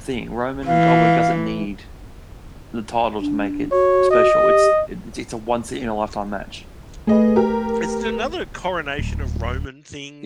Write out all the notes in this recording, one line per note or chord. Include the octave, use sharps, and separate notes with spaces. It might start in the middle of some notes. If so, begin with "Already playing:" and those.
E3 F5
D4
F#4 C#5
D#5
G4
A3 G#4 B4 D#5
G4 A#4
D1